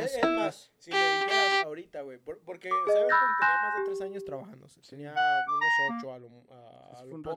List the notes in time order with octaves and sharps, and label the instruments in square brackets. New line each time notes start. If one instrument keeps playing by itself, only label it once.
[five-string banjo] E4
[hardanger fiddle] G4
G4
[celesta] D6
G#4 D#5
B5 E6 F#6 G6 A6 A#6
G#5 C6 F#6 G6 A#6 E7
G4
[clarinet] F#5
D6
A#5
A#3